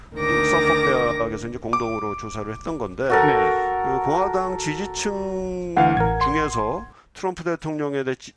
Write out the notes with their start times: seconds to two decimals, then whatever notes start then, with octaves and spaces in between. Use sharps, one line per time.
0.15 D2 D#3 D6 A#6
1.73 D6
3.10 F#4 A4 A#4
5.77 D2 E3 F5 F#5
5.97 A1 A#4 G#6
6.21 C6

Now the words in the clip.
미국 서폭 대학에서 이제 공동으로 조사를 했던 건데 네. 그 공화당 지지층 중에서 트럼프 대통령에 대-